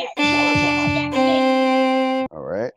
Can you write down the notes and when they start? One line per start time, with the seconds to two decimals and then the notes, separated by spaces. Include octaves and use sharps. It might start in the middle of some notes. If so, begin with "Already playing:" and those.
0.18 D4
1.12 C4